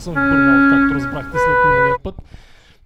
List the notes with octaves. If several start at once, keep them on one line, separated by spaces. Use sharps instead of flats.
C#4
B4